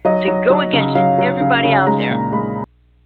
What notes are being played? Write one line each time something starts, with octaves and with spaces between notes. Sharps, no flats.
F#3 D#5
F#3
F#3
C#3
F#3 F5
F#3
C#3
C#3
G#3 A#5
A#2
G#3 B5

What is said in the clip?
to go against everybody out there,